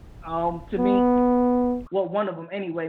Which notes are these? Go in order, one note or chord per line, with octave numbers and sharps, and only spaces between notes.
B3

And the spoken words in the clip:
Um, to me, well, one of them anyway.